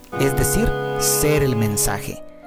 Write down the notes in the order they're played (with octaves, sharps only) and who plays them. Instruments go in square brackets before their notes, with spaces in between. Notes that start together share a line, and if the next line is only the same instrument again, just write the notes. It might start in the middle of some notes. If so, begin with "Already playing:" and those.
[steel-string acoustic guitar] C#3 F4 [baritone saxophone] G#3 [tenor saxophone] B3